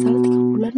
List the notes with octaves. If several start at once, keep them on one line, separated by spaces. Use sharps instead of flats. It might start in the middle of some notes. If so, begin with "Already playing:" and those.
Already playing: B2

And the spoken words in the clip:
salah tiga bulan